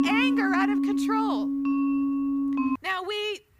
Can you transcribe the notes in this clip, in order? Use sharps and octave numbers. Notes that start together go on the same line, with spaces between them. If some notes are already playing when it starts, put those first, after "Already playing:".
Already playing: C4 C#4
C#4
C4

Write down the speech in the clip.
Anger out of control. Now, we